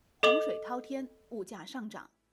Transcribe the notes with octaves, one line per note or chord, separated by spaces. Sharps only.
A4 D#5 D6 F#7